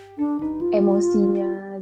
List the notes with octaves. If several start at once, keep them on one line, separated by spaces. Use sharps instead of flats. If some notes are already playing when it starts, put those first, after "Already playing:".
D4
D#4
F4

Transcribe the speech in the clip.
emosinya